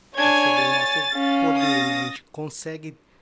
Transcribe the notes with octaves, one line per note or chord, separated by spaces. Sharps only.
D4 C#5 G#5 G#6
A6
C#4 F5
D#6 A6 A#6